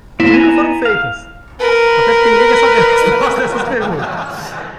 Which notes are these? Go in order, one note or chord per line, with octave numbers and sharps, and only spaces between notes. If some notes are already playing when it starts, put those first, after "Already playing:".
A#3 C4 E4
B3 G#5 A#5
F5
A#4 B4